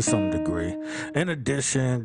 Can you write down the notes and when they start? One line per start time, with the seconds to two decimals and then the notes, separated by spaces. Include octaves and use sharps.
0.07 D#4